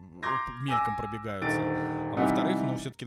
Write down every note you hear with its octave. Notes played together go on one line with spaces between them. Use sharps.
A#5 C6 D6 G6 G#6 A#6
G#5 D6 E6 A#6
D#1 D2 D#3 A6 D7
C3 E3 G3 D#4 F#5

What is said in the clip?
мельком пробегаются. А во-вторых, ну, все-таки